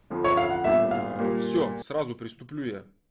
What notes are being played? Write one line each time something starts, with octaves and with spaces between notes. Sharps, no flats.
F2 D3 F3
C#5
F5
F#5
A#2 G3 B3 D4 G4 E5
F5
A#2 G3 A#3